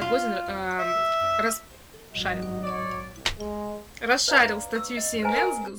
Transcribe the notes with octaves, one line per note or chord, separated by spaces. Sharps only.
F4
E5
G#1 F#3 D#5
C#5 D5
G#3
B4 C#5 D5 F5 A#5
C#6 E6
D#5
B4 C5 D#5 G#5 A#5
A#4 G#5